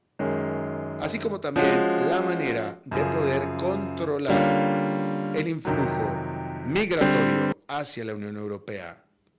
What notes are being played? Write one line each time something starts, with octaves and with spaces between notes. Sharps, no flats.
F#2 D#3 G#3 C#4
F3 G#3 C#4 F#4
F#2 C#3 F3
D3 G3 A#3 C#4 F4
F2 C3 D#3 F#3
D3 G3 C4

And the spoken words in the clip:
así como también la manera de poder controlar el influjo migratorio hacia la Unión Europea,